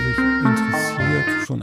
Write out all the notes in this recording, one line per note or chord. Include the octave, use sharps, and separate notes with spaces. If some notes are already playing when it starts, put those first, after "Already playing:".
Already playing: C2 A#4
C4
A3 A4
D#3
G2 F4
D#4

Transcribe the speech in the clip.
sich interessiert, schon